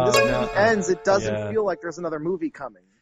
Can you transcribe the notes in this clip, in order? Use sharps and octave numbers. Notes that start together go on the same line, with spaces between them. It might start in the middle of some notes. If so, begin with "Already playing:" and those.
A4 C#5 F5 D#7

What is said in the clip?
Oh, this no. movie ends, it doesn't Yeah. feel like there's another movie coming.